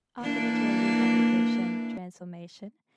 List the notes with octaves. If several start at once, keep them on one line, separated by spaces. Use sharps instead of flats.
E3 A#3 D4